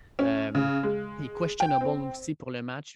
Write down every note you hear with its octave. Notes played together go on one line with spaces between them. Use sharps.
C#4
C#3
G#3
G5
C4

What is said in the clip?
Euh, il est questionable aussi pour le match.